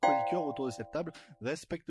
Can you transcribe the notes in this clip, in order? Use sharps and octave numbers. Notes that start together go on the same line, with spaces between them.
E4 C5 D5 F5 G5 C6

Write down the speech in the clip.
chroniqueurs autour de cette table, respecte